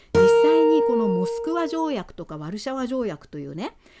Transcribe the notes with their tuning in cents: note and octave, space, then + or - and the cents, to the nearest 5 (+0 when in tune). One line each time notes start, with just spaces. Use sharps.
A#4 -5